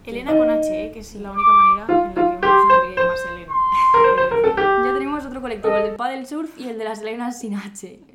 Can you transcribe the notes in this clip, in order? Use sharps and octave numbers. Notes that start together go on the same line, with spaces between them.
D#4
D6
F4
F4
G4 C6
C5
C5
C6
A#4
C5
C5
A#4
A4
G4
A4 D#5